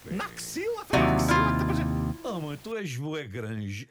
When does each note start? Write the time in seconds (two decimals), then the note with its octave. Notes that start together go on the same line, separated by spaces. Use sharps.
0.93 D#2 C3 E3 F#3 D5
1.28 E4 F4